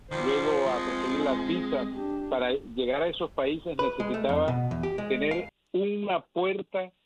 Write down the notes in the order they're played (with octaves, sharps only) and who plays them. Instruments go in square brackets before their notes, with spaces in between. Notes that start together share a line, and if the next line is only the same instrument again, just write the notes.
[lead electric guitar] D#3 G3 [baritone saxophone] F3 [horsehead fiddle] C5
[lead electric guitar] G#3 [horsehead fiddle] C4
[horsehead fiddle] D4 G4
[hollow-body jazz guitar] B4
G#3
A3
F2
B2
E2
G4
G#3
F5